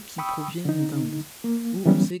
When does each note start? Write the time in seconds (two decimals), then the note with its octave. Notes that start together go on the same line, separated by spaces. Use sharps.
0.18 G5 B5 C#6 D#6 E6
0.65 D3 D#4
1.44 A#3
1.86 E3 F#3 G3 B3 C#4